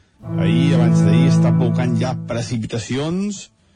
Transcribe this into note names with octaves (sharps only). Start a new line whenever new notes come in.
A2 E3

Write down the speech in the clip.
ahir, abans d'ahir, està provocant ja precipitacions